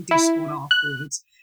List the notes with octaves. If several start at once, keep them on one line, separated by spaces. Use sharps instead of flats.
E4
F#6